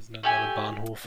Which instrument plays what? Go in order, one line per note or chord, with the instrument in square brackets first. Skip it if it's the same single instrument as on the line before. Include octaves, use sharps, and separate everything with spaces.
[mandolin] A3 G4 G#5